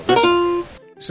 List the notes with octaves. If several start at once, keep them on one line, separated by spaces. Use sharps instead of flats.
F#4
A#4
F4